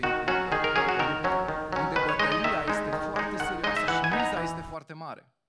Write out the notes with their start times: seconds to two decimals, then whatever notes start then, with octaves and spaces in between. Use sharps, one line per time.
0.03 D#3 F#4
0.28 F#3 C#4 F#4
0.52 D#3 G#4
0.64 A#4
0.76 F#3 C#4 G#4
0.89 F#4
0.99 D#3 A#4
1.24 F#3 C#4
1.48 D#3
1.73 F#3 C#4
1.96 D#3 B4
2.09 C#5
2.19 G#3 D#4 D#5
2.32 D#5
2.44 D#3 E5
2.68 G#3 D#4
2.93 D#3
3.16 G#3 D#4
3.40 D#3 F#5
3.64 G#3 D#4 D#5
3.77 E5
3.88 E3 F#5
4.04 G#5
4.12 B3 D#4
4.20 A#5
4.37 E3